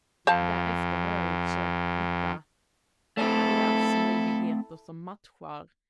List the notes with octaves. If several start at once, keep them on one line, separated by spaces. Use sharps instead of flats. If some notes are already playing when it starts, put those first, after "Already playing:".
F2 C5 F5 A5
A3 C4 E4 A4